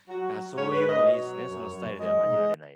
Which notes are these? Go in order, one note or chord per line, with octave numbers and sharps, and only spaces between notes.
F#3 F#4
F#3
F#3
G#2 C#5
G#2 B4
G#2 D#5
B2 C#5
F#3
F#3
F#2
F#2
F#2
G#3 D#5
G#2
G#3